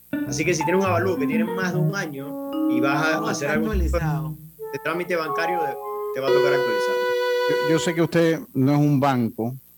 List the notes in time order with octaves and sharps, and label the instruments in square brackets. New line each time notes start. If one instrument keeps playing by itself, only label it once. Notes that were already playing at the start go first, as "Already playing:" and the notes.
[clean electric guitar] D4
C2
D2
A5
G#4
G#2
B3
C4
A3
A#4
F#3
D#3
[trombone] C#4
[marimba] D#4
[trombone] E3 [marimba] D6
[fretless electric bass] A3
C2
D#3
[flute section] A4
G#4 F#5 C#6
G#4 C#5 F#5 G#5
G#4 C6
[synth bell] F#4 [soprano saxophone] B4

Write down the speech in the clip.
Así que si tienes un avalúo que tiene más de un año y vas a hacer algo de trámite bancario, te va a tocar actualizarlo. Yo, yo, sé que usted no es un banco,